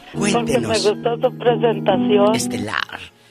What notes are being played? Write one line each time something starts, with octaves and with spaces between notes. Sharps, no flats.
D#3 A#3 E4 G#4
D#3 A#3 E4 G#4
D#3 A#3 E4 G#4
D#3 A#3 E4 G#4
B2 G3 B3
B2 G3 B3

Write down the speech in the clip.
Porque me cuéntenos. gustó su presentación. Estelar.